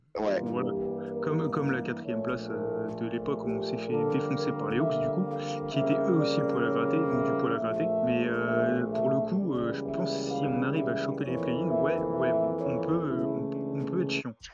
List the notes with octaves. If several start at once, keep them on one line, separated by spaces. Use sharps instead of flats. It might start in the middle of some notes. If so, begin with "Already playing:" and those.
G2 E3 A#3 F4
G4
A#4
A#1 A#2 A3 C#5
A#4
G4
F2 D3 G3 A#3 A4
A#4
E5
F5
F2 C#3 G3 A#3 E5
D5
C#5
E5
A#1 A#2 A3 E5
E5
E5
C#2 C#3 E3 G3 A#3 D5
E5
F5
E5
F2 E3 A#3 C#5
E5
E5
C#5
C#2 C#3 E3 A3 E4
D4